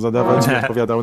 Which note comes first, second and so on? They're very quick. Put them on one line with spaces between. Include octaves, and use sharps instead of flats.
F#3 A2 A#3